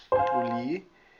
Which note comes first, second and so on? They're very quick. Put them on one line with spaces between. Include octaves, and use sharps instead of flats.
C5 G#5 F5